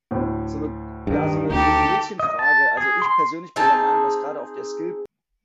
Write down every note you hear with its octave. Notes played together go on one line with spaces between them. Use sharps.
D2 A2
G2 D#3
D2 D#4 G4 A4
D#5
A5
G#4
C6
C4 D#4 G#4 A5